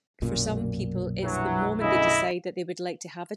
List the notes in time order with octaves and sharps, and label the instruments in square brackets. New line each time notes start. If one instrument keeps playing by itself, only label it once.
[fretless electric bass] B1 F#2 A#2
[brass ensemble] G2 E3 F#3
[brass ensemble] D2 C#3 D#5 [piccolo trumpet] E4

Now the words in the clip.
for some people, it's the moment they decide that they would like to have a